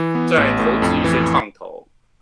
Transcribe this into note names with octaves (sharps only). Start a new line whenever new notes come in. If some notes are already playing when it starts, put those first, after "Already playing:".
Already playing: E3
B3
A1
A2
F2
E3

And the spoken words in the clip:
在投资一些创投，